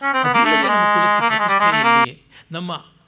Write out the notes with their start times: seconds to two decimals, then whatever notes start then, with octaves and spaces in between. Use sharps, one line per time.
0.03 C#4
0.14 C4
0.24 B3
0.34 A#3
0.45 A3
0.63 G3
0.68 G#3
1.21 A#3
1.29 A3
1.39 G#3
1.48 G3
1.60 G#3
1.72 A3
1.84 A#3